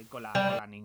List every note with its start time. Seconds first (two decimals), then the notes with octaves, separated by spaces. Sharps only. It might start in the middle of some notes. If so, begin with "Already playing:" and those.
0.35 G3